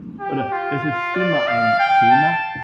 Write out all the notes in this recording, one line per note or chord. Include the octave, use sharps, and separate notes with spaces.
G4
F4
F4
D5
F5
G5
A5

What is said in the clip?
oder es ist immer ein Thema,